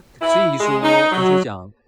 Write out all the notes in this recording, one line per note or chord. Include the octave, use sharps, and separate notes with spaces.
E4
G#3
D#4
F#3